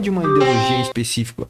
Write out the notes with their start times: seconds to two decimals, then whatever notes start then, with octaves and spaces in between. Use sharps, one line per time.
0.23 G4 D6 D#6
0.40 C4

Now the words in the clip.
de uma ideologia em específico.